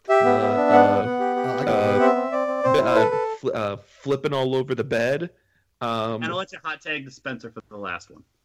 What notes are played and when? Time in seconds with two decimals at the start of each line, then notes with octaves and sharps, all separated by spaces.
0.09 G4 E5
0.25 B3
0.40 B3
0.57 D4
0.72 B3 F#5
0.88 B3
1.04 B3
1.20 G4
1.36 G4
1.52 B3
1.68 G4
1.84 B3
2.00 C4 E5
2.16 C4
2.32 C4 D5
2.48 C4
2.64 C4 C5
2.79 E4
2.95 A4 B4
3.11 A4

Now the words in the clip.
uh, uh, Oh, I got uh, b- uh, fl- uh, flipping all over the bed. Um, and I'll let you hot tag the Spencer for the last one.